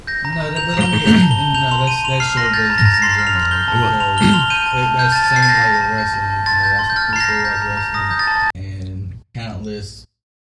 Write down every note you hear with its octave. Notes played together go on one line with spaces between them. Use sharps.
G6 A#6
A#5
A#5
G6 F7
A#5
G7
A#5
G6 F7
A5
G7
A5
G6 F7
C6 F7
C6 D#7
C6 F7
F6 C7
C6 A#6
G6 A6
A#5
A#6
A#5 A6
A#6
C6 C7
F6
F7
C6
G6 G7
A5
A5
C6 F7
F6 G7
C6 F7
G6 D#7
A5
A5
F6 G6
A6
A5
A6
A5 C7
A6
G6 A#6
A5
A5
G6
A5
A5
C6 A6
G6
C6
G6
F6 A6
A#5 C7
A#6
A#5
G6
A#5
A#5
D#6 A#6
G6
A6
A5